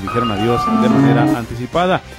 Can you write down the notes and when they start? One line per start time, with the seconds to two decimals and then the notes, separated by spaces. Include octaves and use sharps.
0.07 D#6
0.24 F7
0.35 F#5
0.50 D6
0.67 A3
0.90 C#3
1.05 F#5
1.18 D#4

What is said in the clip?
dijeron adiós de manera anticipada.